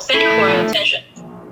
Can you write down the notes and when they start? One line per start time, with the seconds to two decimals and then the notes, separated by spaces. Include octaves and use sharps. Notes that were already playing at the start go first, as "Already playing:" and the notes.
0.14 E4 A4
0.30 A3
0.48 F3